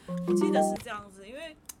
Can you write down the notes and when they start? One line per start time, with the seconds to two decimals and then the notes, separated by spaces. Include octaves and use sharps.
0.08 F3
0.28 G3 F4
0.41 D#4 G4
0.49 G3
0.55 D#5 G5